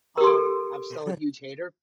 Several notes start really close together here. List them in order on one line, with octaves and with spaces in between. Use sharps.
A#4 G4 C6 A4